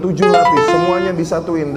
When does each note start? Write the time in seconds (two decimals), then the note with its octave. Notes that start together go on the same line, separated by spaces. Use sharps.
0.22 G#4
0.34 F5
0.45 B5
0.57 A4
0.68 F4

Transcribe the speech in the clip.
tujuh lapis semuanya disatuin